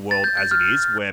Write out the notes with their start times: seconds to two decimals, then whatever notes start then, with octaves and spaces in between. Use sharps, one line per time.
0.11 A6
0.24 G6
0.37 G6
0.51 F6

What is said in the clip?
world as it is where